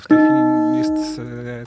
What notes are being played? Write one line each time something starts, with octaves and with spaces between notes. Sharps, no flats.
D#4